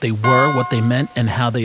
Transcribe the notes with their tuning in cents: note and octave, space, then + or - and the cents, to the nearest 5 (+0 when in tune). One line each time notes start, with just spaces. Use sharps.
F#5 -35 C6 +35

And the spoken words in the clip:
they were, what they meant, and how they